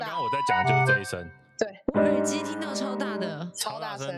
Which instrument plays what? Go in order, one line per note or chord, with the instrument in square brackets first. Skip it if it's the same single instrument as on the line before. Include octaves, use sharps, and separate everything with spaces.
[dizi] B5
[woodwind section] F#5 A#5
[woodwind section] C3 [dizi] F#5
[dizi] C5
[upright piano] G#2 G3 D4 D#4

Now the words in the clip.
刚刚我在讲的就是这一声。对，我耳机听到超大的，超大声。